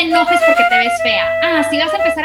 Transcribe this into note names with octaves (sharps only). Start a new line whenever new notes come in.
F5
F5
E5
F5
F#5
F5
E5
D#5
E5